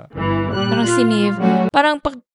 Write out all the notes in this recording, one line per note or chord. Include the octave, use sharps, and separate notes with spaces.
G1 E3
A#2 G3 F#6
F4
F#3 G3 A3 C#4 F#4